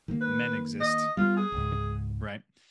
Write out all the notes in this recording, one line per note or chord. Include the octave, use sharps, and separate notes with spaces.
D#3 A#3
B4
D#5
G3 B3 F4
G#4
C#2 G#2